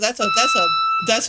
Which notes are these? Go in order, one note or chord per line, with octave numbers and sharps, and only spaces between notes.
E6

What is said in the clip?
that's a that's a that's